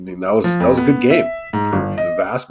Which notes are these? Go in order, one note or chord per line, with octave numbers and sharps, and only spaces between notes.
F3
F2
B3
E5
G#2
G1
D#5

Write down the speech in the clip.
mean, that was that was a good game for the vast